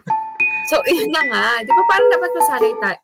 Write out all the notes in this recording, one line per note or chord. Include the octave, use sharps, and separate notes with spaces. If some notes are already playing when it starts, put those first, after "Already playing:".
A5
D#7
B6
A#5
B4
A5
A4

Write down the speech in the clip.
So, yun na nga. Di ba parang dapat masanay tayo?